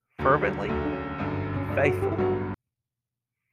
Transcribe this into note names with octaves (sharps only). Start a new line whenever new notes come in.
E1 D2 D3 F#3
G3
E1 D2 D3 F#3 A3
D4
C#4
G1 F#2 D3
C#4
G1 F#2 D3 D4
G4
F#4
G4
E4
A1 G2 D3 F#3 B3 F#4